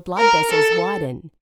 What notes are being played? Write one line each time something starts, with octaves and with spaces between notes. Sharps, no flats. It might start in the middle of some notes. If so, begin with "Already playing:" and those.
A#4
A4